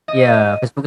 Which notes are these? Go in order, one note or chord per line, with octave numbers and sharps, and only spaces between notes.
D#5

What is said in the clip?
Iya, Facebook